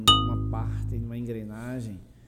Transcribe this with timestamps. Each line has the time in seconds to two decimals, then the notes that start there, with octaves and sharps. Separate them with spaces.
0.08 G#1 D#6 F#7